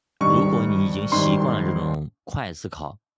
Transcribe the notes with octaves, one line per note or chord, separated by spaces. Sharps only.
G#1 G2 D#3 C#6
G#1 G2 D#3 C6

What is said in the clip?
如果你已经习惯了这种快思考，